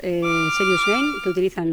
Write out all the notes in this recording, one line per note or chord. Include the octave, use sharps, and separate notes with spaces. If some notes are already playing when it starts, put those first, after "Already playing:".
D6 F6